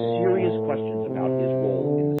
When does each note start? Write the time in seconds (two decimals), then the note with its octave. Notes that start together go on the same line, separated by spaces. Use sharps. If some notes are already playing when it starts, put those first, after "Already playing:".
Already playing: A#2
0.34 A2
1.07 C3
1.80 D3